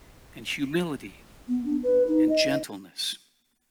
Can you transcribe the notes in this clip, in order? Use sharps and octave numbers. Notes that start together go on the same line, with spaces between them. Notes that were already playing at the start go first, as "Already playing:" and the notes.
B3
D4
B4
D#4
D#5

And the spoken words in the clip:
and humility and gentleness